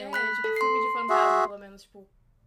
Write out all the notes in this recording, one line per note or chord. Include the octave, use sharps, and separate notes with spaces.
B5 F#6 B6
A4
C6 C7
F#4 G#4 E5